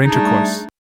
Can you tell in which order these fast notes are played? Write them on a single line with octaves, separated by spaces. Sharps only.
D#4 G#4 D4 G3 A3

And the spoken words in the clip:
intercourse.